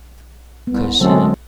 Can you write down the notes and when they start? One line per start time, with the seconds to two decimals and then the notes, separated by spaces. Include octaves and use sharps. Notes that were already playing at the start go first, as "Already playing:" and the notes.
0.67 C2 B3
1.01 F#2 D3 F#3 G#3 A3 C4 A4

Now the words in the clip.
可是